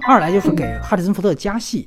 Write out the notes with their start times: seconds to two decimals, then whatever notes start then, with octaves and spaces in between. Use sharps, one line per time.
0.02 F#5 B5 C6 A6 B6
0.45 E3 F3 D4 D#4
0.62 A#1 F5 A#6